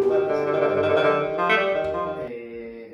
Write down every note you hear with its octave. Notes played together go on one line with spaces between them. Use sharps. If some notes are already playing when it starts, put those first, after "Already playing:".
Already playing: G4
D#3
D3
D3
D#3
D3
D#3
D3
D#3
D3
D#3
D3
D#3
F3
A3
G3
D#3
F3
D#3